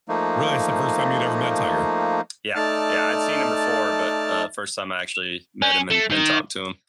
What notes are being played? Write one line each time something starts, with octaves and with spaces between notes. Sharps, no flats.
F3 A3 A#3 D#4
A3 D#4 D5 A5 F6
C#4
A3
D#3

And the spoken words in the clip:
Really, it's the first time you'd ever met Tiger. Yeah, yeah, I'd seen him before, but uh, first time I actually met him and, and talked to him.